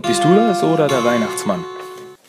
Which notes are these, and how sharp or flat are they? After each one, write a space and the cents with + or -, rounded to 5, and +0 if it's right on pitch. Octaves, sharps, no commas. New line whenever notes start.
G3 +0 F4 +0
F#4 +0 A4 -25 C5 +0